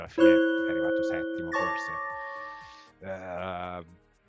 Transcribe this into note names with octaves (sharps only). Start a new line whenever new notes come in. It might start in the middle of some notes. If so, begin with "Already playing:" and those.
E4 C5 C#5 C#6 F#6 G7
C#5 A5 C#6 D6 A6 A#6